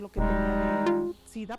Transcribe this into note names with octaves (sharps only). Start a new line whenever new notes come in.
D#1 G3 G#3 D#4
F4